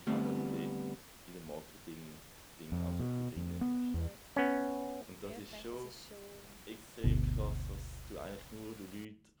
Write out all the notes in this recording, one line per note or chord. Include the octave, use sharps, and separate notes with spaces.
D3 G3 A3 B3 C4
F2
B2
F2
B3
E2
B3 C#4
G1 D2 B2